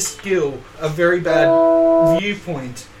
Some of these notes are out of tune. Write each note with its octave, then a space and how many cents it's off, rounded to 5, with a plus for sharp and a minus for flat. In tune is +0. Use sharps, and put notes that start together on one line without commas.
E4 +0 B4 +0